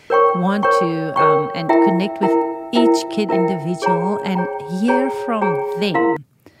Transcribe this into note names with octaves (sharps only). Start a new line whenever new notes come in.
A#4 C#5 G5 C#6
A#4 C#5 G5 C#6
A#4 C#5 G5 C#6
E4 A#4 E5 G5
E4 A#4 E5 G5
E4 A#4 E5 G5
E4 A#4 E5 G5
G#4 C#5 G5 A#5
G#4 C#5 G5 A#5
G#4 C#5 G5 A#5
G#4 C#5 G5 A#5
E4 A#4 F5 C6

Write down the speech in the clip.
want to um, and connect with each kid individual and hear from them